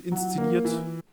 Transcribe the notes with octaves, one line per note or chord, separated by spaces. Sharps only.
F#3 E4
F4
E4
A#3 E4
E3 E4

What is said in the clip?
inszeniert,